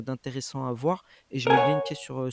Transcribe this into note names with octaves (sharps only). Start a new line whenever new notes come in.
A#4 C#5 F#5 G#5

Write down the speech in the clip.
d'intéressant à voir et je mets bien une pièce sur